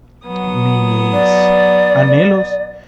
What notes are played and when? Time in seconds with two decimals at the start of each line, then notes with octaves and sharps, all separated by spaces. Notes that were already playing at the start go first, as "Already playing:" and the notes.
0.24 F#3 B3 D#6
1.13 D5